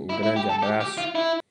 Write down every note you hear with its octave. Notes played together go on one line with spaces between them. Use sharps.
E4
E4
G4
A4
G4
G4
F4
E4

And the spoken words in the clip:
Um grande abraço